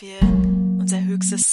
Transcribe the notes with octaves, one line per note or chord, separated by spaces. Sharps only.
F#3 A#3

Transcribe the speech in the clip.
wir unser höchstes